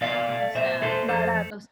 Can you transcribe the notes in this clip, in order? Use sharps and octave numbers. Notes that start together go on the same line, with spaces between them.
B2 D5 F5
A3
B2 C5 E5
A3 A4 C5
F2 A4 C5
A3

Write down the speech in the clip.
o sea, baratos.